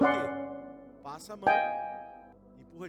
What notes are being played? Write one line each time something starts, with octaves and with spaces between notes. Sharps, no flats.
C#4 D5 F#5 C6
D#5 F5 G5 G#5